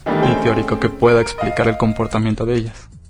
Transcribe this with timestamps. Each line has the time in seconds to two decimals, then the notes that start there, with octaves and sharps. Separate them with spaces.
0.06 D#3 E3 G3 A3 A#3 D4
0.21 G#3 A3 C4 C#4 C5 G5
1.05 A#4 D7
1.38 D#5 F5